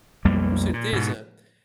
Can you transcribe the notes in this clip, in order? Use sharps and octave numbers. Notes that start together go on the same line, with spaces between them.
B1 F2 G3 A#3
A#2
G#2 B2